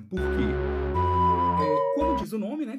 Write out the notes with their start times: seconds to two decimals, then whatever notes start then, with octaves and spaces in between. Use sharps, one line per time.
0.17 C#2 F#4
0.95 F2 B5
1.60 A#4 C#5
2.00 C2 B5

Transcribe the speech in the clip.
Por quê? É, como diz o nome, né?